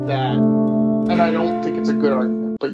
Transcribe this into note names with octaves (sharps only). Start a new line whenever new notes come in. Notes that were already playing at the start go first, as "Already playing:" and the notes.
Already playing: C3 D4
A3
A3
A3
F4
A3
A3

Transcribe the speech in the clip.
that and i don't think it's a good argument but